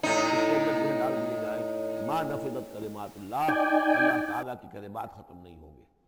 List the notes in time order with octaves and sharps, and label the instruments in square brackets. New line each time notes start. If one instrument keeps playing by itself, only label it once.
[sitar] A2 D#4
[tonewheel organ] D#4 D5 G5 G#5